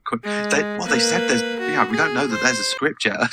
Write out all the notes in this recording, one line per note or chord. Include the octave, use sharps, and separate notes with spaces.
G#3
A#3 B4
F#4
G#4
C5